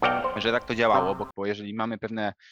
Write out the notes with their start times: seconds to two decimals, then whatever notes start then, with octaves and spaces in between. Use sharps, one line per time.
0.02 B1 F#4 D5 F5 G5
0.24 C5
0.94 C3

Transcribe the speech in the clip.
że tak to działało, bo, jeżeli mamy pewne